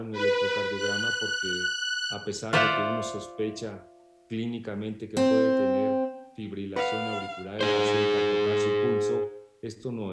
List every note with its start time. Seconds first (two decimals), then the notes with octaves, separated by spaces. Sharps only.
0.12 B4
0.75 F#6
2.53 F4 C5 D5 E5 F#5
5.17 C4
6.76 B4 D5 F5 F#5
7.61 G#4 C5